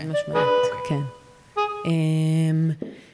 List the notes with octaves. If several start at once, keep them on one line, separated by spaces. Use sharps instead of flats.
D5
D4 G#4 B4
G#4